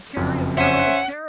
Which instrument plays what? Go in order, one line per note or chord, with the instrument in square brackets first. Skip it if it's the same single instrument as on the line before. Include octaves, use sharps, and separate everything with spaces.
[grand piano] F#1 F2
[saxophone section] C#4 C5 E5 [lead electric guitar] F#5
[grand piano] F#6